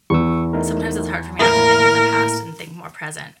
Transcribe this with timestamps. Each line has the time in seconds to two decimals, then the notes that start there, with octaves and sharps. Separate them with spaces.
0.10 E2 C#6 E6
0.53 A3 D#4 A#4
1.39 A2 A#3 E4 A#4